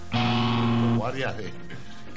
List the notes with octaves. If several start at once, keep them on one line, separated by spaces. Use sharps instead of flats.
A#2 F#4